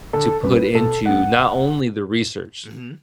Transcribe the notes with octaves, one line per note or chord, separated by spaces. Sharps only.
D3 A4
G3 C#4 B4
B2 A4
A3 C#4 F#5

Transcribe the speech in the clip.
to put into not only the research Mm-hmm.